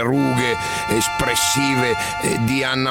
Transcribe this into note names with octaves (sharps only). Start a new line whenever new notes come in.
F5 A5 D6